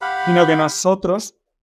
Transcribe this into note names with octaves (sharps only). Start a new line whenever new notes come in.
G4 F5 F#5 B5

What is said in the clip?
sino que nosotros